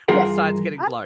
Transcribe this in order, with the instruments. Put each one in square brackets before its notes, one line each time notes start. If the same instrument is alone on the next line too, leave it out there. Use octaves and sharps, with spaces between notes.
[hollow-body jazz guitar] G2 E3 F4 G#4 A#4 F#5